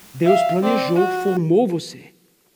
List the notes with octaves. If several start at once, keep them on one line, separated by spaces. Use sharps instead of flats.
E5 F5
C4 D5
F#4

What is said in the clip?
Deus planejou, formou você,